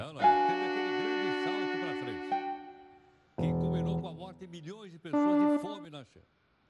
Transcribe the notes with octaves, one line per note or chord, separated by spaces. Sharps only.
D4 F#4 B4 F5 G#5
G5
E1
D4